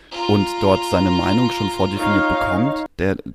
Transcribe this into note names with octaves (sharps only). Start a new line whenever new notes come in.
F4 A#5
D#4 C#5 F5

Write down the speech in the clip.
und dort seine Meinung schon vordefiniert bekommt, der